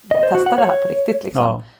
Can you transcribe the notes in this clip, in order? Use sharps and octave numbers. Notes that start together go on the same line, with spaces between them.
D#5
C5
F#4
F#5
C#5